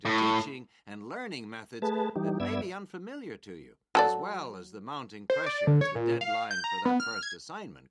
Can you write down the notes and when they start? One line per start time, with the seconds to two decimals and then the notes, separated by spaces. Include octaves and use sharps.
0.05 A2
1.82 A3 G#4 B4 A5
2.16 E3 G3 D#4 G4
2.40 G2 B3 D5 E5 E6 G#6
3.95 F#3 A4 D5
5.30 C5
5.46 D5
5.67 D3
5.81 C#5
5.95 A#2
6.21 F5
6.51 G6
6.64 A#5
6.85 B3
7.00 F6
7.23 G#6